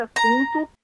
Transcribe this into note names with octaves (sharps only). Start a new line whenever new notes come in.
A#5